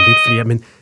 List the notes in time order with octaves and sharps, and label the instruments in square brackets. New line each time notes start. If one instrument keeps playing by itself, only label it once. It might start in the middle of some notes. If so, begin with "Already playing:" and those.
Already playing: [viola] D#5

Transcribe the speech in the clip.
lidt flere, men